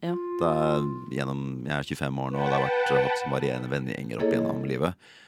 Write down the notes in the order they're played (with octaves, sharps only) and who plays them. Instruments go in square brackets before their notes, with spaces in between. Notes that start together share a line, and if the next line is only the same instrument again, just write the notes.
[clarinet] F4
[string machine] B4 F#5 G5 A5
[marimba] A#3 E4 G#4 A4 C#5 D#5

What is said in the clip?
Ja. Det er gjennom, jeg er 25 år nå, og det har vært hatt som varierende vennegjenger opp gjennom livet.